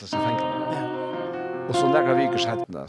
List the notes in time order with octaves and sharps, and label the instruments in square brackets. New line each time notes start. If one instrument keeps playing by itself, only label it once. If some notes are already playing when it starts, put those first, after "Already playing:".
[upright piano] C3 [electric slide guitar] D#4
[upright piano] C4
C3
F#4
C4
F3
F#4
C3
[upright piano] F3 [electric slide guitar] F4
[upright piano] C4
C3
C3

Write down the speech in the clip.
disse fengene. där. Ja. Og så några veckor sedan